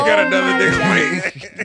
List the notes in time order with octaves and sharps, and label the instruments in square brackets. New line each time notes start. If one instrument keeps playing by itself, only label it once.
[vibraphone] C4 [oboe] C5
[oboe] A#4
A#4
G#4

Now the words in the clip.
got oh another nigga waiting.